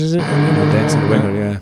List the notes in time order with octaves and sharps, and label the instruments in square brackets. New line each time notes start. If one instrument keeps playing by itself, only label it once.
[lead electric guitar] G#2 D3